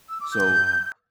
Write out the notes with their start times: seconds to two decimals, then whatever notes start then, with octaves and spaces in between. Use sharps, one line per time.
0.09 E6
0.20 D6
0.32 G6